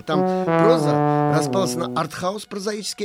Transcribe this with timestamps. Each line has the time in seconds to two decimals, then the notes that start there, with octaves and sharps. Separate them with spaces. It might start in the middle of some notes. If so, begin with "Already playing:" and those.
0.13 F#3
0.47 E3
0.80 D3
1.49 B2